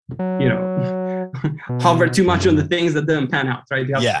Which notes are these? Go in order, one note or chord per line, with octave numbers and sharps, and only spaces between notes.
F#3
B2
F#2